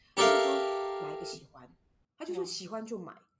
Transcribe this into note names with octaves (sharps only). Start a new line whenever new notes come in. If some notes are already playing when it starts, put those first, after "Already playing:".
G4 A4 A#4 E5 F5